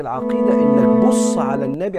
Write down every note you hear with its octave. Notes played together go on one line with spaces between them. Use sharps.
A3 B3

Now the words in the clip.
العقيدة إنك بص على النبي